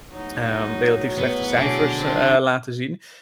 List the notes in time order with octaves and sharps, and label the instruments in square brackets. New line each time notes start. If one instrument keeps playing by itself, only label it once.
[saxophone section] E2 A2 F#3 [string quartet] D#4
[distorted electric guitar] B3 B4
[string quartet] B2 G#4 D6 [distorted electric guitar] D4 A4
[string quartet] C4 F4 A5